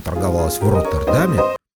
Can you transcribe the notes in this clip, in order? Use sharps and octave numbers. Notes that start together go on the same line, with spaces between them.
G#2 G3 C4 F4 G#4
F4 G#4
G4 A#4
D#5
A#4 C#5
G#2 G3 C4 C5 D#5
C5 D#5